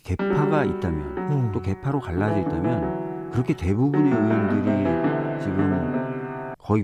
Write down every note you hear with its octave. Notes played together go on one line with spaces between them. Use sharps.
G3
F#3
G3
F#3
D3
E3
E3
D3
E3
F#3
F#3
A2
G2
B2
C3
E3
D3
D3
C3
B2
C3